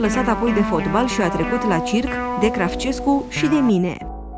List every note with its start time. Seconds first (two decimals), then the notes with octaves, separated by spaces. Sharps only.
0.03 A3
0.14 G3
0.47 A3
0.79 G3
1.11 G3
1.43 B3
2.07 B3
3.36 D3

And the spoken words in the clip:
lăsat apoi de fotbal și a trecut la circ, de Cravcescu și de mine.